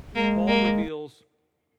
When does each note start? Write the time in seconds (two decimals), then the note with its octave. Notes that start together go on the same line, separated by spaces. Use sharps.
0.15 G#3 A#3
0.47 A#3